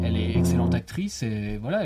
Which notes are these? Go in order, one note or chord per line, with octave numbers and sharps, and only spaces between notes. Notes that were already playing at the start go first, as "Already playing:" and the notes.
Already playing: F2 F3
A2
F2 B2 F3
B2